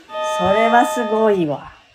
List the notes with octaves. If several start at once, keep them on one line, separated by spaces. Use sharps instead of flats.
D#5 A5